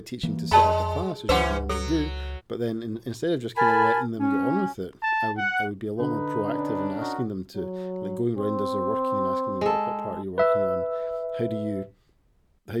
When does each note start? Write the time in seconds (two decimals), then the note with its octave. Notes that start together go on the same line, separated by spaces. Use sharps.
0.23 E3 A#3
0.51 F2 G#3 D5 A5 B5
1.29 C#2 E3 C#4 B4 C5 F#5
1.69 F#3 A4
3.57 A#4 G#5 A5 B5
4.20 C#4
5.01 A5
5.35 F#5
6.00 D3 D#4 B4
6.42 C#4 D4
6.97 D#4 F#4 A#4
7.56 F#3
8.38 C4
9.61 G#3 A4
10.38 B4 E5 E6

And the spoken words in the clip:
of teaching to set up the class as you would normally do, but then in, instead of just kind of letting them get on with it, I would I would be a lot more proactive in asking them to like going around as they're working and asking me, well, what part are you working on? How do you how